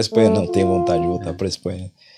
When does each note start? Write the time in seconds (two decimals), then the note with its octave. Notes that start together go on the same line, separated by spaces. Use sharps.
0.12 A3
0.47 F4